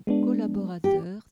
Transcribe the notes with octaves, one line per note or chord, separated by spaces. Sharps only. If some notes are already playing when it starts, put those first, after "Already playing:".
G#3 B3 D4
G4